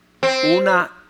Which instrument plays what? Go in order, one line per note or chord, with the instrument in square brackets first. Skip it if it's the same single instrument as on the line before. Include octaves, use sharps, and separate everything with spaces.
[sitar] C4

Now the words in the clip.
una